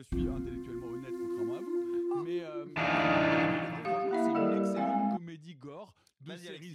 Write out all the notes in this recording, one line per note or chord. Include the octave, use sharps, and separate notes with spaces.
C4 F4
E3 D4 D#4 F4
G4 F5
A#3 E4 E5
G3 G4 A4 A#4 D5
G#3 C4 F5 G#5